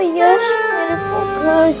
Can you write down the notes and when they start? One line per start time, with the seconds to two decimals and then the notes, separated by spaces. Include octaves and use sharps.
0.18 A4
0.27 A#4
0.37 A#4
0.48 A4
0.70 G4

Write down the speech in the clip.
यश मेरे को घर